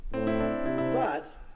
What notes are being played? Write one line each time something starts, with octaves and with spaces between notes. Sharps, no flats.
A2 C4
E4
D4
C3 E4
E4